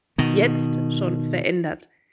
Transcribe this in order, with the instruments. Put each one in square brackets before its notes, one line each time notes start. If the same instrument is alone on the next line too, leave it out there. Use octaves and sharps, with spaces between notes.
[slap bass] B2 D#3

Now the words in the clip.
jetzt schon verändert.